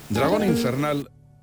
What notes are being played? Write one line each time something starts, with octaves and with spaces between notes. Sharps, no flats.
G#4
C#4
D#4
B3
A#3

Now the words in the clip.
dragón infernal,